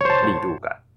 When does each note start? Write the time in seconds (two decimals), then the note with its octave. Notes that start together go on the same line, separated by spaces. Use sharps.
0.01 C#5
0.05 C5
0.10 A5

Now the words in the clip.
力度感，